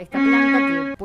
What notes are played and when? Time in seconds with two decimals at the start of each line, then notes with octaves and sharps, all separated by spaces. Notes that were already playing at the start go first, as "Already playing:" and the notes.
0.14 C#4